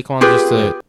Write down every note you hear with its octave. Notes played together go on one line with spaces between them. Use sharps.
F4 G4 G#4 B4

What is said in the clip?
Saquon's just a Yeah.